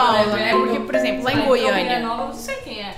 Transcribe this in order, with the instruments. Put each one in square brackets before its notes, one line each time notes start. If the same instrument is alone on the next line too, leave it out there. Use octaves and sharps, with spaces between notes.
[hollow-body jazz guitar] A2 [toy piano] A#4
[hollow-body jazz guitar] A#2
[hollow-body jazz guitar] A3 [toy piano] F#4
[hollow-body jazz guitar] C4 [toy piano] D#5
[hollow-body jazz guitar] A#3 [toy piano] D#4
[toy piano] D#4
F#5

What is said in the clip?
Paulo, né? Porque, então, por exemplo, sei lá em Goiânia. nova, eu não sei quem é.